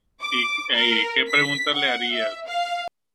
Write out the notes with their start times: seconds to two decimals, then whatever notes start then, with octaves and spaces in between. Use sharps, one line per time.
0.21 D6
0.73 A#4
1.29 B6
1.75 F#5
2.13 E5
2.47 F5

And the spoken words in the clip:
y, y qué preguntas le harías?